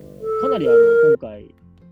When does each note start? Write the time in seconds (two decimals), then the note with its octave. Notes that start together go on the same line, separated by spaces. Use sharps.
0.21 A4
0.63 A#4